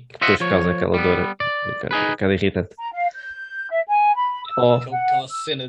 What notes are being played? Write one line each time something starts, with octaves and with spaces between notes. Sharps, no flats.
F4 C5 D#5 E5 F#5
F3 C#5
G3 B3
D5
D#4 G#4 B4
A#5
F5
G6
E5
G#5
B5
E6
E6
F#5
E6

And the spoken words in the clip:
que depois causa aquela dor, aquela irritante? Ou, Aquela, aquela cena